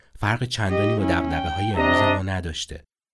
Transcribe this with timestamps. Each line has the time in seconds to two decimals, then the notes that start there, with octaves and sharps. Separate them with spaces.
0.69 G4 D#5
1.01 C#4 E4
1.33 G5
1.77 C3 D4 D#5 A#5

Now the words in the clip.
فرق چندانی با دقدقه های امروز ما نداشته